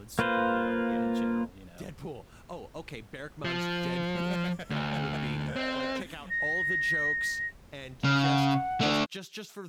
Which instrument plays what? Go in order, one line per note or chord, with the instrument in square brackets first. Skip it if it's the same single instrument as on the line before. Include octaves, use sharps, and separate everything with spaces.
[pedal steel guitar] A#3 F4 B4 C5
[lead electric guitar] F3
D2
C4
[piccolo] A#6
[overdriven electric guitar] C#3 [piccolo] F6
[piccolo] F#5
[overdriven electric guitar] A3 D4